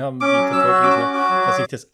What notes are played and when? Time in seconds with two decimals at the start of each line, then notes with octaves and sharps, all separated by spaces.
0.21 C#4 D6
0.37 F#3
0.52 F#3 E6
0.68 F#4
0.83 C#4 D6
0.98 F#4
1.13 F#4 D6
1.29 F#3
1.44 F#3